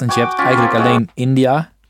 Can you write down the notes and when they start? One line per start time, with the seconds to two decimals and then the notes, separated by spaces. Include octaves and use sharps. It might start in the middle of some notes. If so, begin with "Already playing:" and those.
0.09 F#4 G5 G#5 D6
0.38 C#4 F4 G4
0.55 A#3 C4
0.78 G#3 C#5 F#5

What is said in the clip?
Want je hebt eigenlijk alleen India.